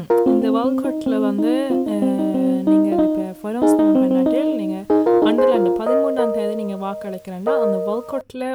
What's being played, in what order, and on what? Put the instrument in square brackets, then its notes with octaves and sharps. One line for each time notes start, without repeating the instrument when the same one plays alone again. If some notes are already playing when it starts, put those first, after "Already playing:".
[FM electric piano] F4 A#4
C4 F4
C4
C4
D#4
C4
D#4
C4 F4
D#4
C4
D#4
C4
D#4
F4
D#4
D#4 G#4
D#4
C4
C4
D#4
D#4 G#4
F4 A#4
D#4 G#4
G#4 C5
F4 A#4
A#4 D#5
A#4 D#5
A#4 D#5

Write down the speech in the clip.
இந்த வால்கோட்டில் வந்து அஹ், நீங்கள் இப்போ ஃபொரம் ஸ்தமம் பண்ணாட்டில் நீங்கள் அண்டர்லாண்டு பதிமூன்றாம் தேதி நீங்கள் வாக்களிக்கிறேன்னா அந்த வால்கோட்டில்